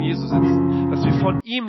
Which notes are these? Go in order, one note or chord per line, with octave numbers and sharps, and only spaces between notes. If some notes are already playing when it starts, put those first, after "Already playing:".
Already playing: C#2 C#3 F#3 A3 C4
F#2 C#3 F3
E1 D#2 C#3